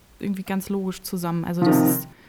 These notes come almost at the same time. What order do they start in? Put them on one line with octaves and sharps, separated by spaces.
F3 D#3 C3